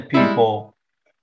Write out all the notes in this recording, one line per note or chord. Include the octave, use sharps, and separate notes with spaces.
G3 G#3 E4